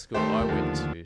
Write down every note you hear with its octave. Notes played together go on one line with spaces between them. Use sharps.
D#3 A3 C4 G4 C5
D#2 D3 F3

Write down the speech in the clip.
school, I went to